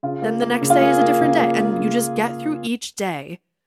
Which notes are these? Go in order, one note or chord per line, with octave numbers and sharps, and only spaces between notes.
C#3 F4
A#3
A#3
C#3
F4
A#3 G#4
A#3
C#3
A#3
A#3
C#3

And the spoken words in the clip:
then the next day is a different day. And you just get through each day